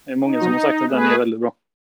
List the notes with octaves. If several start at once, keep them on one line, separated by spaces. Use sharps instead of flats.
D#4
A3 G#4 B4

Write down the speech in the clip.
Det är många som Mm. har sagt att den är väldigt bra.